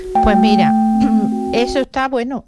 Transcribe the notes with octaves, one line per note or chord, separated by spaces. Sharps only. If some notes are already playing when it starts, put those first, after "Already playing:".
Already playing: F#4
A3 G5
A3
C4
F#4